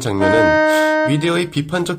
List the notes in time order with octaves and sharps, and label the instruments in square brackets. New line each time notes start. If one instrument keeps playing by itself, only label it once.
[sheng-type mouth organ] D#4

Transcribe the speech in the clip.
장면은 미디어의 비판적